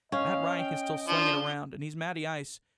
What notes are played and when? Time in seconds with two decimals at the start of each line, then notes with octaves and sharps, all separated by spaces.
0.12 C#4 D#5 F5
0.58 G5
1.08 F3 D4 G7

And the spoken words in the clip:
Matt Ryan can still sling it around, and he's Matty Ice